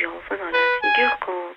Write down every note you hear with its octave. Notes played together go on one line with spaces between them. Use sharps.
B4
G#5